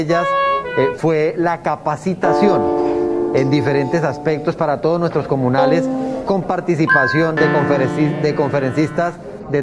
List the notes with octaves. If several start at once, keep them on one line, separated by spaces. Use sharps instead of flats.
C#5
B4
D3 F4
C4
C6 G6 G#6
D3 F3 A6